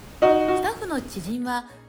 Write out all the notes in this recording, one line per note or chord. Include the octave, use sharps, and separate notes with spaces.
D#4 F#4
F#4